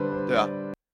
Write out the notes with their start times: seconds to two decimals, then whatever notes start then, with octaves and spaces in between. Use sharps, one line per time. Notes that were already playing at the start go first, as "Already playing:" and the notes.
Already playing: D3 G3 D4 B4 C5
0.12 C5
0.32 D5